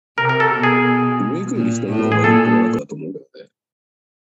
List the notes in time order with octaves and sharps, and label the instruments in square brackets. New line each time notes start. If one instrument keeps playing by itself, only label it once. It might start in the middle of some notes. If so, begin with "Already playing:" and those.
[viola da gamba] C3 [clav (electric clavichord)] A#4
[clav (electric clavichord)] A#4
A4
[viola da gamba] B2
[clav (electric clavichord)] G#4
[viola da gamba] A#2
A2
[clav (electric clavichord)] G#4
[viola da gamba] A#2 [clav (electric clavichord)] A4